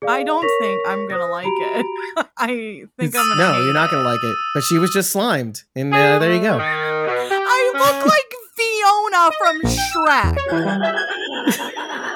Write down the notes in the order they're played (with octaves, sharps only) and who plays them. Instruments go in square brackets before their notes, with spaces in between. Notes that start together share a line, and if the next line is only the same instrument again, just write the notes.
[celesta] G#4 D5 F5
A#4 C#5 C#6 A#6 B6 F7
C5 D#6 A#6
F#4 G4 A#5 B5 D7 F7
[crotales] D#6 E6 A6 D#7
[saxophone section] G#4
A3
D#3
B2
G4
C#4
[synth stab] D#5
A#6
A#1
G5
E6
G6
E2
C#5
E3
G3
E5
G#6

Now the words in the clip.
I don't think I'm gonna like it. I think It's- I'm gonna. no, hate you're not it. gonna like it. But she was just slimed, and uh, there you go. I look like Fiona from Shrek.